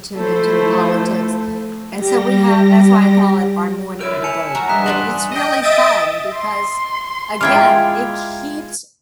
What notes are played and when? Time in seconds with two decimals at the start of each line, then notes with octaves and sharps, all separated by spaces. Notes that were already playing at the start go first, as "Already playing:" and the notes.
0.16 F3 A3 E4 A4 C5
1.96 G3 G4 A#6
4.01 E4 A#4 C#5 F6 G6 D7
4.24 G#5 A5 C#7 F7
4.55 F#4 A#4 E5 A#5
4.69 G2 D#5 F#6 B6 E7
4.86 G3 D4 A4 G#5 C6 F#7
5.31 D#5 G5
5.62 D#5 E5 D#6 A6 D7
6.33 C6
7.41 G#3 E4 F4 G5 A#5 D6 F6 G#6